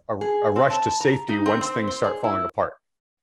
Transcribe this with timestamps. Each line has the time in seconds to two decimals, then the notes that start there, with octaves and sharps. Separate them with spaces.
0.21 G#4
0.56 C4
0.70 A5
1.00 A#5
1.29 D#4
1.46 C4
1.61 C4
1.87 C5
2.04 G#4
2.24 E4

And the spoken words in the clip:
a, a rush to safety once things start falling apart?